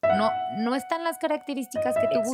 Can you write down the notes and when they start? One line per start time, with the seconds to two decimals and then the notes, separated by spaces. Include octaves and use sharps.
0.03 E5
0.10 F#5
1.76 D#5
1.96 E5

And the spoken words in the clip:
No, no están las características que tú Exacto.